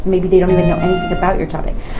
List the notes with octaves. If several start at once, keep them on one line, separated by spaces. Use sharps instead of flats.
A2 E3 D#5 A5
F5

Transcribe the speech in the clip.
Maybe they don't even know anything about your topic.